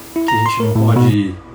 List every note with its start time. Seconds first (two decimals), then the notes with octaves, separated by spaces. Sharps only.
0.16 E4
0.28 A#5
0.46 C6
0.60 A#4
0.76 A2
0.96 B2